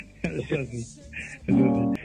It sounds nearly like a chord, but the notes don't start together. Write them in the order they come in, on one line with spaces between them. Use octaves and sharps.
G3 C#4 A#3